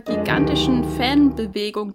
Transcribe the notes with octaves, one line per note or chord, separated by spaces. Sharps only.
F2 G#3 D4 D#5
D1 D2 D#3 G4 A4 D7